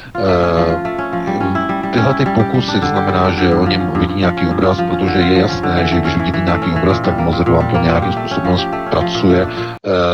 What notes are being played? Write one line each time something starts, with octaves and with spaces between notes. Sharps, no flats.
F4
A3
C#4
F3
F4
A3
C#4
F3
G3
C#4
E4
G3
G3
C#4
E4
G3
G4
G3
D4
D3
G4
G3
D4
D3
G2
F3
C#4
G2
G2
F3
C#4
G2
F4
F3
C#4
D3
F4
F3
C#4
D3
E3
A3
C#4
E3
E3
A3
C#4
E3
A#2
G3
A#3
A#2
A#2
G3
A#3
A#2
G4
A3
C#4
F3
G4
A3
C#4
F3
A#2
A3
D4
A#2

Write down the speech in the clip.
Uh, tyhle ty pokusy, to znamená, že o něm vidí nějaký obraz, protože je jasné, že když vidíte nějaký obraz, tak mozek vám to nějakým způsobem pracuje, eh,